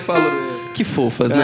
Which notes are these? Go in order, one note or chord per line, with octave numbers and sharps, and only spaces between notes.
F4